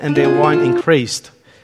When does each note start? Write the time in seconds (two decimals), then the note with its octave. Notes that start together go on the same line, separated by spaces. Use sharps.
0.08 D4
0.15 B2 F4
0.24 G#4
0.34 B2
0.43 A4
0.53 A3 F4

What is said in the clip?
and their wine increased.